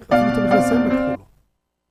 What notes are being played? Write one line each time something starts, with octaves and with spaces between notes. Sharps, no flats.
B2 D5 F5
B2
C4 D5 F5
E2
C4